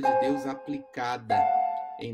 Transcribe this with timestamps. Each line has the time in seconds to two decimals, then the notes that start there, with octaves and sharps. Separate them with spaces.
0.03 C5 G#5 A#5
1.30 F5 F#5 A5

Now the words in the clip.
de Deus aplicada em